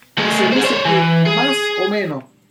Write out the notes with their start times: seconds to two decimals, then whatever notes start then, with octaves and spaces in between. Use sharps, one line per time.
0.18 A3 G#4
0.52 G#4 C5
0.64 C5 C#5
0.85 E3
1.26 G#4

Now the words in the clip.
y se dice que más o menos